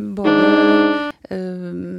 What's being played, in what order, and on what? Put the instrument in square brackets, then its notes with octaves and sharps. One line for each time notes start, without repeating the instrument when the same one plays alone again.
[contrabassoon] G#2 [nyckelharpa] D4